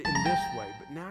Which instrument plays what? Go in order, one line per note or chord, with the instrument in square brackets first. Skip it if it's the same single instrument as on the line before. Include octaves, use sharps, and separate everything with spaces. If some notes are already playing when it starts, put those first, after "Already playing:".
[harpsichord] A5
A#5
G5